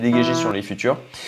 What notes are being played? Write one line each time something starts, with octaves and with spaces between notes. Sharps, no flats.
E3 E4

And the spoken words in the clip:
dégagée sur les futurs.